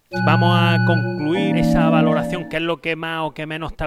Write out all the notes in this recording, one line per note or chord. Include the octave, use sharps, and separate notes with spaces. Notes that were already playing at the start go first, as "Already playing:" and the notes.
A#2 F#3 G#5 F#6
E3 A#3 C#4 D#4 D5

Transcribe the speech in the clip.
Vamos a concluir esa valoración, qué es lo que más o qué menos te ha